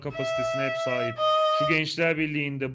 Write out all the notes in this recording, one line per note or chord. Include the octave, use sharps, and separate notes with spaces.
E5
D#5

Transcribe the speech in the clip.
kapasitesine hep sahip. Şu Gençler Birliği'nde